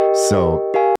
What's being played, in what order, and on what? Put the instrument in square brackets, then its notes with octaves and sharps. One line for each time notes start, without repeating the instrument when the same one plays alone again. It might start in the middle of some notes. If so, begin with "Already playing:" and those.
Already playing: [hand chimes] G4 A#4 D#5 G5
G4 A#4 F5 G#5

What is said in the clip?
So,